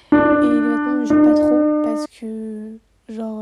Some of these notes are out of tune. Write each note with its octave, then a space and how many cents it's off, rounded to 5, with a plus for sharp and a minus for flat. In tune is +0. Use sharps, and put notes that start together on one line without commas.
D4 +10
D4 +45